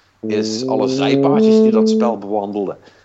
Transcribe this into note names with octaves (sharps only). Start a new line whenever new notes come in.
A2
C3
C#3
A3
A3